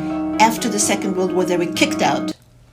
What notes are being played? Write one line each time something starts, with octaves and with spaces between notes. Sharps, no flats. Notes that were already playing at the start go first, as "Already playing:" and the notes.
Already playing: D#2 D#3 F#3
C#5 E5
E4 G#4
D#4 F#4
G#2 F#3 C#4 E4
D#4
C#4
D#4
C#4
G#2 F#3 D#4
C#4 E4
D#4 F#4